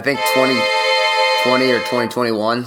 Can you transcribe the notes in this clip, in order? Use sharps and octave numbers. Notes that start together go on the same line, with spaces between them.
A4 C5 D#5 C7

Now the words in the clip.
think 2020 or 2021,